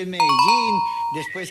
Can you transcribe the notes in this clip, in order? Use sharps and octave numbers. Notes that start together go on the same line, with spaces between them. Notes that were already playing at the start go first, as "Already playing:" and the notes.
A#5
C#6
B5
A#5